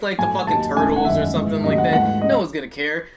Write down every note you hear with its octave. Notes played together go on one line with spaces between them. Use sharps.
A2 F#3 A3 G#5
D#2 D#3 F#3 A5
C#2 C#3 E3 A3 G#5
F#5
F#2 D#3 G#3 E5
G#2 E3 G#3
D#2 C#3 F#3 A3 D#5
F#5
G#2 E3 A3 F#5
C#3 G#3 D#5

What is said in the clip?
like the fucking turtles or something like that, no one's gonna care.